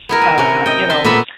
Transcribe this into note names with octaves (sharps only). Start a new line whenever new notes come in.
B3 E4 A#4
G#5
C3 C#4 A#4
D#5 G5
E5 A5 C6
A#2 B3 A4 E5 B5